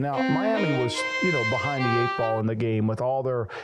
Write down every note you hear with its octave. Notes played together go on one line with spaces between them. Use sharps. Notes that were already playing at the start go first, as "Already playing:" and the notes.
C4
D#4 A#4
C5 C6
G4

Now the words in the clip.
Now, Miami was, you know, behind the eight ball in the game with all their